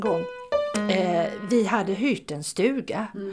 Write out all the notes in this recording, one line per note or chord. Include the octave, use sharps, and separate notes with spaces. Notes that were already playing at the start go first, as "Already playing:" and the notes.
B4
D5
G#3